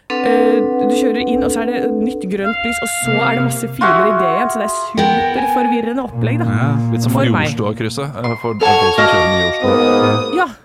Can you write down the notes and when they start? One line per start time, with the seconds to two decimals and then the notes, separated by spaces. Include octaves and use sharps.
0.10 C4 D4 A4 B4 F#5
2.45 F5
3.04 C3 A#3
3.81 F4 F#4 G#4 E5
4.97 B3 A#4 G5
5.37 G#5
6.10 A#2 A#3
8.24 C6
8.61 F#4 A4 C#5 A5 F6 G#6
8.98 F#4 D#5 F5 A5 D6 A#6
9.63 G#2 A#3 B3 D#6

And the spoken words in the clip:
eh, du kjører inn, og så er det nytt grønt lys, og så er det masse filer i det igjen. Så det er superforvirrende opplegg, da. Ja, Litt som. Majorstua-krysset for eh, folk som kjører mye i Oslo. da ja. Ja,